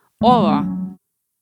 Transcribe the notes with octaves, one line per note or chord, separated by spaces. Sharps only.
A3
F3
G#3
C#4
F#3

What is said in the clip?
aber